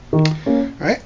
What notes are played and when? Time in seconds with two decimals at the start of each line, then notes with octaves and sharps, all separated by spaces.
0.13 D#3
0.46 A#3 C#4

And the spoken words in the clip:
All right.